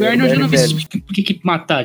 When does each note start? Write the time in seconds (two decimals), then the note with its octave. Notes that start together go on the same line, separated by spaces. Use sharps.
0.18 E3
0.37 D#3
0.50 E3
0.56 D#3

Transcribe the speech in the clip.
era Bern eu já não vi se- por que que matar.